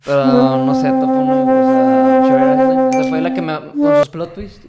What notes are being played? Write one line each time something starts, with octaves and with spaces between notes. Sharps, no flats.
C4
B3
C4
D4